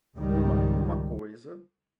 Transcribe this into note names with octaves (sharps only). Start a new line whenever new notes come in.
C#2 G#2 D#3 G3